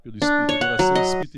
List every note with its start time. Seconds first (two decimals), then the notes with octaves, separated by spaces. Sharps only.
0.22 D4
0.49 C#5
0.61 F#5
0.79 F#3
0.95 D#5